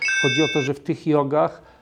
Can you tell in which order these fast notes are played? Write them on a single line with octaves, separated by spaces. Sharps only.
C#7 E7 G6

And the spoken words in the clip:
Chodzi o to, że w tych jogach